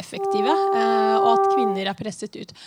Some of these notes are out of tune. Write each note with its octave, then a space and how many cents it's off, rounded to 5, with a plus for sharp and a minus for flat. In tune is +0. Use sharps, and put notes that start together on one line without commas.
G4 +0